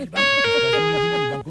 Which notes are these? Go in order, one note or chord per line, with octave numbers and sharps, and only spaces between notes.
C#5
A#4
G#4